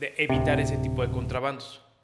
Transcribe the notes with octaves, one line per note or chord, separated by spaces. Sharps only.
D1 C3